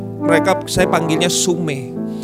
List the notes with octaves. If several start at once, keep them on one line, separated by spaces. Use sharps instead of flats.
D4
C#2